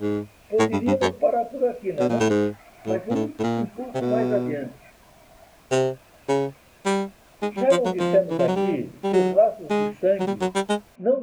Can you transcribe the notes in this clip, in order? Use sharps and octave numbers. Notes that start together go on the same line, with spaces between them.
G#2
A2
G2
G2
F#2
B2
A#2
A2
G#2
A2
A#2
A2
A2
A#2
C3
B2
C3
C#3
G3
G#3
G3
F3
F#3
F3
E3
F3
F#3
G3
G3
F#3
G#3
F#3
G3
F#3
G3
G#3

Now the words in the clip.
Poderíamos parar por aqui, não é não? Mas vamos um pouco mais adiante. Já não dissemos aqui que os laços de sangue não